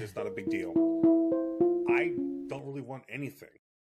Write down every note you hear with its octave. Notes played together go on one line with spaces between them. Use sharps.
A#4
E4
E4
E4
C5
F4
F4
C#4